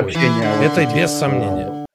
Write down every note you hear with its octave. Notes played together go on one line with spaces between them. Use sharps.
E3
D3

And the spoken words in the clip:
Сообщения вот Это этих, без сомнения.